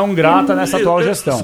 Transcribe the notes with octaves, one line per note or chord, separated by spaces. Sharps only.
C#4 D4 B4